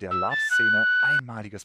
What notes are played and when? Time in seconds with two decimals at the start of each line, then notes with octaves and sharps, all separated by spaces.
0.11 E6
0.31 A6
0.51 F#6